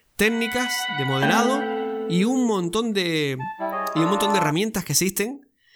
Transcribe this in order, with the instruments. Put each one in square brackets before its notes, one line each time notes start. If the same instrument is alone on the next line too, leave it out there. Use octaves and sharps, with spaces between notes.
[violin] F#5 B5
[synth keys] A3 B3 C4 [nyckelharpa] A4 [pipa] G5
[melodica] A5
G3 E4
G#4 C#5 D#5
A#3 D4 F4 A4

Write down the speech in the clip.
técnicas de modelado y un montón de y un montón de herramientas que existen